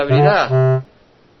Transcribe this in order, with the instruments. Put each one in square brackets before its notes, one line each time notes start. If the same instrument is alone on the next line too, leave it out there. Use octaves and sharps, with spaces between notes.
[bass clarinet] C3
D3
C3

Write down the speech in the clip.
abrirá.